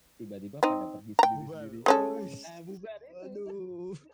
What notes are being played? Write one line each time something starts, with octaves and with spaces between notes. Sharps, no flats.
C4 D#4
G5 A#5
G#3 C#4 A4